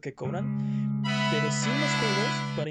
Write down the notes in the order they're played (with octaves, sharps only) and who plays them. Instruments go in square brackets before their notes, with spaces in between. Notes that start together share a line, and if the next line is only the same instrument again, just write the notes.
[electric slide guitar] C#3 G3 G#3
[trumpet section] B3 E5 B5
B3 D4 E4